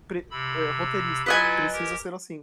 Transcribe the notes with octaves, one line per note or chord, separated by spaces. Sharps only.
C3 B5 E6
F#3 E4 F4 B4 D#5 G#5
G4 A#4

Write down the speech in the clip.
Pre- é, roteirista, precisa ser assim.